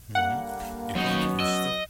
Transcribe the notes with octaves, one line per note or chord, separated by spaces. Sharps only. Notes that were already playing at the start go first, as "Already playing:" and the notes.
D3 G3 A#3 F#5
D#2 F#3 B3 C#4 D#4 F#4
D#5 E6